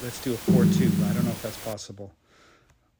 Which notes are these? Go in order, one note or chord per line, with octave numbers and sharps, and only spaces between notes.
G2 D#3 E3 F#3 G#3